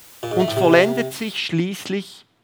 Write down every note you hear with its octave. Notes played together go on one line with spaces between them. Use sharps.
A#2
G#2
A3
A2
C3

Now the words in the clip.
und vollendet sich schließlich